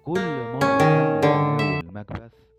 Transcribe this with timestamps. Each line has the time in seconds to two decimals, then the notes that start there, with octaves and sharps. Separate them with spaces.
0.15 A#3
0.61 C#4
0.80 D#3
1.22 D3
1.59 E5